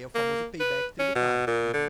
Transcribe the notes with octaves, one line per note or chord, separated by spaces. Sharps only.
A#3
B4
C#4
B2
A#2
D3